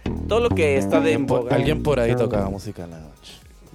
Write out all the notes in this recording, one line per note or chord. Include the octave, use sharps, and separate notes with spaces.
D#1
F#2
G2
C#4
C#3
A#1
B2
D#1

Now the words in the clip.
todo lo que está de en Alguien por, boga- alguien por ahí tocaba música lounge.